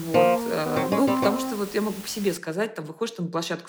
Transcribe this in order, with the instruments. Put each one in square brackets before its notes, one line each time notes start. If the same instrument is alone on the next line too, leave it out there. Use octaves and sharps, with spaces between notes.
[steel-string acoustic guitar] F3 [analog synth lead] A#3
[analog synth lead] B3
[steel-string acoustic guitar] F#3 [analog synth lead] C4
[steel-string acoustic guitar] G#3 [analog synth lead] C#4
[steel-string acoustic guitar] G3 [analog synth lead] C4
[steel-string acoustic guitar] F#3